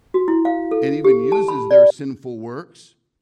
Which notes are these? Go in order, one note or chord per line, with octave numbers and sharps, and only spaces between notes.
F#4
E4
F5
A4
G4
A5
B5
D5